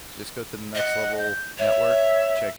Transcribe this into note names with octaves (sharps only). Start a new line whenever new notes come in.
D#5 F#5
G6
C#5 E5